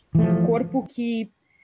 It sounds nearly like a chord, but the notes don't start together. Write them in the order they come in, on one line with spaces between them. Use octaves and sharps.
E3 A3 F3